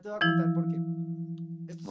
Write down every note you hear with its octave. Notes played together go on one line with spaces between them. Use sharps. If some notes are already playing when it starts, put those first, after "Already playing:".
E3 F3 E4